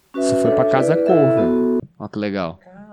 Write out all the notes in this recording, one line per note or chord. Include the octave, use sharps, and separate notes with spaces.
C#4 F#4 B4 E5
D4 A4 C#5 E5
E4 B4 D5
E4 A4 E5
B3 F#4 A4